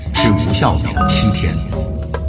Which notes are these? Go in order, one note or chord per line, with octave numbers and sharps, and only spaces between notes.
A2 D4 E5
D#3 G3